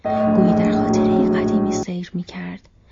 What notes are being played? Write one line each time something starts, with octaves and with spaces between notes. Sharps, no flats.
A2 D#5
A#1
A#1
A2
F#3
A#1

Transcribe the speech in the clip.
گویی در خاطره قدیمی سیر می کرد